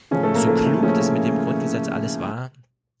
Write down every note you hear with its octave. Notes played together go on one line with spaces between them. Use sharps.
A2 C#3 F3 C#4
A3 A4
A#3 A#4
A2 F3 A3 A4
A3 A4
A2 C#3 F3 C#4